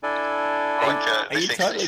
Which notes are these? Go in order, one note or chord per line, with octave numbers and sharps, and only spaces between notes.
D4 E4 A4 D5 G#5